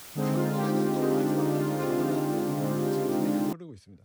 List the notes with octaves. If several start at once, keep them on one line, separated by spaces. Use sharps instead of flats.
D3 G#3 C4 D#4
F4
G4
D3 G#3 C4 D#4
D4
D#4
F4
D3 G#3 C4 F4
D3 G#3 C4